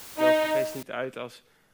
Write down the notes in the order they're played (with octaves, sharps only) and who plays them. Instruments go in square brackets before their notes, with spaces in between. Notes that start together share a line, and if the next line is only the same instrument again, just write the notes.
[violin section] D#4